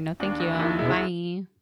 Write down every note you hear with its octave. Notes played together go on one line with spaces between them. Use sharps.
D#2 D4
D#2
E4
D#2 D#4
G#3 E4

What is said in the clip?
No, thank you. Bye.